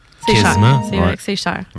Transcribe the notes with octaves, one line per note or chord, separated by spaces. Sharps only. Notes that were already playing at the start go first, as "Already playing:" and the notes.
A#5
G#3 A#3
A#3